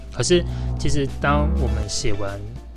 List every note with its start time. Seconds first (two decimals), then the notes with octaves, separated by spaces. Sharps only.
0.12 B1
1.21 C#2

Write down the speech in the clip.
可是其实当我们写完，